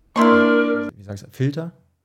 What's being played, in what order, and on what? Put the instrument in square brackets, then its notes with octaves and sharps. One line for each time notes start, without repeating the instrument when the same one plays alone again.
[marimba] A#3 [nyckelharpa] D4 D5 [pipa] E4 C6 C#6 [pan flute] A#4